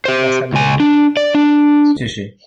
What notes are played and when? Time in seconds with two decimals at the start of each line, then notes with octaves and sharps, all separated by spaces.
0.05 G4 C5
0.53 C#2 G#5
0.80 D4
1.17 D5
1.35 D4